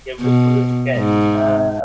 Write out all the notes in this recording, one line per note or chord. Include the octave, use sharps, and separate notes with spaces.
B2
G#2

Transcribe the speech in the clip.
developer dekat uh,